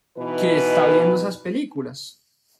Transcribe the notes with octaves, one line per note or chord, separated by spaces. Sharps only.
B2 E3 D#4 B4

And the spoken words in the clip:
que está viendo esas películas.